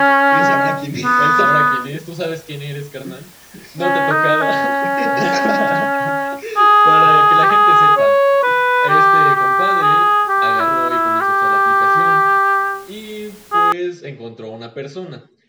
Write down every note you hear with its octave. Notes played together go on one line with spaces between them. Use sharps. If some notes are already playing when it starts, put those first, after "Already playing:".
Already playing: C#4
B3
C#4
D#4
C#4
G#4
G4
G#4
C#5
B4
G4
G4
G#4
G4
E4
E4
G4
G#4